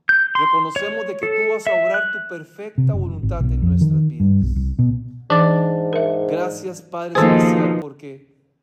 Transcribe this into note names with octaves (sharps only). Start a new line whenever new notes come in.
G6
C6
C#5
A4
E5
F#6
C3
F#1
G#1
B1
F2
D#3
G2
B1
C2
B2
G#2 E3 D4 D5
A#4 E5
B2 D#3 F3 A#3 D#4 G#4 A4 C5